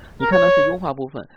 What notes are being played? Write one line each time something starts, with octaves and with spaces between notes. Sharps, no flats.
A#4
C#5